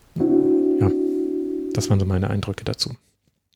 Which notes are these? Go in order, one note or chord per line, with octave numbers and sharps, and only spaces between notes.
C4 D4 E4 F#4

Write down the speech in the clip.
Ja, das waren so meine Eindrücke dazu.